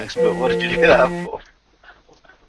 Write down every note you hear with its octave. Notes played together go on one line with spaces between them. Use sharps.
F3 B4
A#4
B4